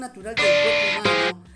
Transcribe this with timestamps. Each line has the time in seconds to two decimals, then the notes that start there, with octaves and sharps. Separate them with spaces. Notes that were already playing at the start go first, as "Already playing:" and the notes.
0.38 D3 B3 D4 F4 D5
1.05 G#3 G4 G#4 C5 F5